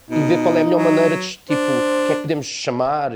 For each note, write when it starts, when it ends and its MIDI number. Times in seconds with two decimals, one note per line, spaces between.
0.10 0.65 47
0.10 1.16 63
0.77 1.27 54
1.50 2.27 62
1.50 2.25 72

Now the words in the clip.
e ver qual é a melhor maneira de, tipo, quem é que podemos chamar